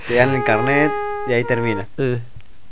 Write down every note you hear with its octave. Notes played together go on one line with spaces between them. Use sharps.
G#4
A#4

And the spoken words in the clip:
te dan el carnet y ahí termina. Eh,